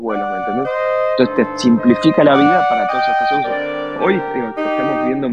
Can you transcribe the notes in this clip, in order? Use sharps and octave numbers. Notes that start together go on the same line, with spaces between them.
D5 F#5
C5 D#5
G2 D3 A3 D#4 A4 C5
C5 D#5
D5 F#5
D#5 G5
D3 G3 C4 A#4 D5
G4 A#4
D#4 G4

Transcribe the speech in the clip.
vuelos, ¿me entendés? Entonces te simplifica la vida para todos esos casos de uso. Hoy estamos viendo un